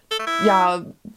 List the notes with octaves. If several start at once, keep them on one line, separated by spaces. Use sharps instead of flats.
A4
A3
E4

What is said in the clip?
ja,